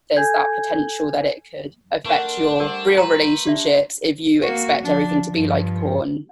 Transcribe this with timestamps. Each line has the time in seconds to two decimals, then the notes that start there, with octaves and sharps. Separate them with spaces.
0.17 A4 G#5 G6 G#6
2.05 A3 D4 A#4 C5 F#5
2.60 G3 A#4 C5 F#5
2.98 B4 A#5
3.46 D4 G4 D5 E5
4.42 A#3 F#4
4.82 F3 D4
5.30 G2 F3